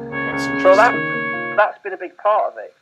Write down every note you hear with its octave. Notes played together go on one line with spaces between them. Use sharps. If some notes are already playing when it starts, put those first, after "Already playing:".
Already playing: C#2 A#3
C#2 C#5
C#2 C#5
C#3
A#3
D#3
A#3
F4